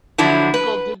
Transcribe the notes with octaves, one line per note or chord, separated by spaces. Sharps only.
D3 F3 F#3 D4 E4
B4